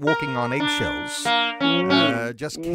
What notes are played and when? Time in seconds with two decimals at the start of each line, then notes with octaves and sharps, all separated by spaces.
0.07 A#4
0.60 D4
1.25 A#3
1.60 C#4
1.90 C#4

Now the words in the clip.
Walking on eggshells. Mm, uh, just mm.